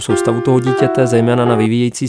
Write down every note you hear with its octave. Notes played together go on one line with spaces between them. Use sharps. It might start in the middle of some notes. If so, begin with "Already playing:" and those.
F4 G4
G4
E4 F#4
F#4 G#4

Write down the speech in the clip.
soustavu toho dítěte, zejména na vyvíjející